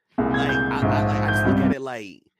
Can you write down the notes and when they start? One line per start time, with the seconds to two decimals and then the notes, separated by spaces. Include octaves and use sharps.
0.18 C2 A#2 G#3
0.34 G#6
0.49 G6
0.82 A#1 G#2 F3
1.28 G6
1.44 C#2 C3 G3